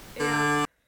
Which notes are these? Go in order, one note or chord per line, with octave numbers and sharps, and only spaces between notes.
D3